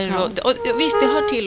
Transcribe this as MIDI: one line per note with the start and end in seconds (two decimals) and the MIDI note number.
0.58 1.13 70
0.93 1.32 68